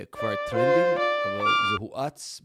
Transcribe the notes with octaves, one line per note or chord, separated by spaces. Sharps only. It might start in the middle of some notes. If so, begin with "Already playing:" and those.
D5
F4 C5
D5
D6 F6